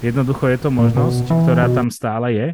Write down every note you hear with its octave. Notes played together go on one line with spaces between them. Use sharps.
A#2
B2
E3
B2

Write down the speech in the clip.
Jednoducho je to možnosť, ktorá tam stále je.